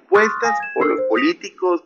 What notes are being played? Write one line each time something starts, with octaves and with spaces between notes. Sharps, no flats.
C6 C#6 D#6 F6 F#6 A6
F5 G#5 D#6 A#6
G#6 E7
D4 A4 A#4 E6 C7
C5
D#6 A#6 B6 F7